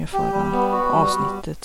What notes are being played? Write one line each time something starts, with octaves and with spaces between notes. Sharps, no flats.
G4
G3
B3
F#4
G3
G3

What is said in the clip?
i förra avsnittet,